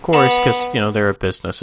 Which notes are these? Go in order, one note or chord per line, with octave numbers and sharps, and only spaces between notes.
B3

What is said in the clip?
course, because you know they're a business,